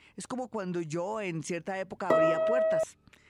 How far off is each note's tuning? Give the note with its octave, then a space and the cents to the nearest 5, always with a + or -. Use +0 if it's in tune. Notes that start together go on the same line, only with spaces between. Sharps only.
E5 -45